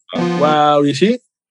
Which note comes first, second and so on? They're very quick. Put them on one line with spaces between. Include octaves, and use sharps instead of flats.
B3 F3 F4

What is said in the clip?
Wow, ¿y sí?